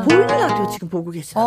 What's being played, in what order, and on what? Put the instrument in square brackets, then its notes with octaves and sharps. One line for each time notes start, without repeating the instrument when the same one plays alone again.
[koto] A#2 B3
G#3
G#3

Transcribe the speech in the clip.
어, 보이는 라디오 지금 보고 계시나요?